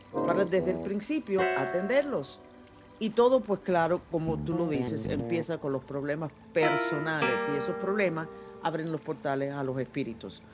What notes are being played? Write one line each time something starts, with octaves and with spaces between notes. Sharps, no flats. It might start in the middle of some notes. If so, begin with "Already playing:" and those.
G#1 A#2 C#3 A#3 D#4 C5
E2
F#4 C5 C#5 E5
D2
F3
B2
A2
G1
A#2
E4 F4 A#4
G3 A#3